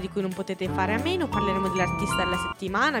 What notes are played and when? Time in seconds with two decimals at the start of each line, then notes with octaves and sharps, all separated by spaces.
0.61 F#2 D3
1.32 D2 G#3 A#5 D6
1.76 F1 C2 E3 D7
2.09 F1 C6 F6 F7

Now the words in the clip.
di cui non potete fare a meno, parleremo dell'artista della settimana,